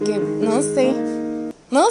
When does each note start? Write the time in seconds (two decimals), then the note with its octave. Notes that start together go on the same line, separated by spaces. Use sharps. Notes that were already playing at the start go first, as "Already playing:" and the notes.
0.01 D#3 G#3
0.21 D#3 G#3
0.42 D#3 G#3
0.83 A#3 D#4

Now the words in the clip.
que no sé, no